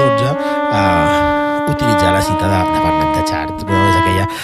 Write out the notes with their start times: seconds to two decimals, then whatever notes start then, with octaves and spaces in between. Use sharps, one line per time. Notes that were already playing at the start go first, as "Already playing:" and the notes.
Already playing: C#4
0.36 D4
1.79 D4
2.27 D#4
3.69 E4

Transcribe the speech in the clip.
XII, eh, utilitzar la cita de, de Bernat de Chartres, no? És aquella...